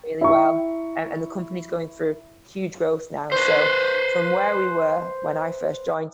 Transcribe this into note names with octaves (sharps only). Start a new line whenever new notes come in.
E4 A#5 C#6
B4 C5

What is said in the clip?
really well, um, and the company's going through huge growth now. So from where we were when I first joined